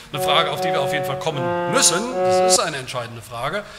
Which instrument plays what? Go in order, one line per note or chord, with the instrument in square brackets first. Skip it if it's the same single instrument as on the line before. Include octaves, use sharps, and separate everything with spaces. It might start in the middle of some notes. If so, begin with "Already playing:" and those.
[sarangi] F#3
F#3
F3
F#3